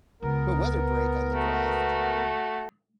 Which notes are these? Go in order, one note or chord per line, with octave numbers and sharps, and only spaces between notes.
C#2 B3 A#4
A3 F#4